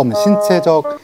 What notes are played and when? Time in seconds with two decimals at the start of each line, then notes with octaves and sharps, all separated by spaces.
0.13 G#3
0.84 D4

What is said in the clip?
없는 신체적